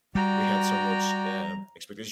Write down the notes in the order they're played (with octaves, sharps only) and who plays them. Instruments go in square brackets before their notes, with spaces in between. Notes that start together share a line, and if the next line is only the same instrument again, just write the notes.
[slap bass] G3 [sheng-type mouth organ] F#4 D5 G5 [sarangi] A#5